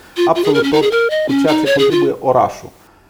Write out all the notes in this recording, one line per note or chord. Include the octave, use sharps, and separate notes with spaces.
F4
F4
G#4
A#4
C#4
D#4
G#4
A#4
D#5
C#4
D#4
C#5
G#4
F4